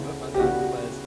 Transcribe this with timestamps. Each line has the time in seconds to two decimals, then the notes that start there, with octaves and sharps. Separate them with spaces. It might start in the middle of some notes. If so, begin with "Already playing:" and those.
Already playing: D2 C#3 E3 B3 D4
0.34 G4
0.39 C#3 E3 B3 D4 F#4